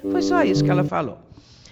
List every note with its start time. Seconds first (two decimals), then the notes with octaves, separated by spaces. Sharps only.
0.04 G2
0.55 D3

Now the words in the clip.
Foi só isso que ela falou.